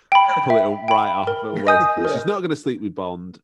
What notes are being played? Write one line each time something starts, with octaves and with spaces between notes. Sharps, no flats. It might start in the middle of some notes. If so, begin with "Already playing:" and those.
G5 B5
E5
G5 B5
A#4
D#5 G#5 D#6 G6
A#4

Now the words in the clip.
pull it right off away from her. Yeah. She's not going to sleep with Bond.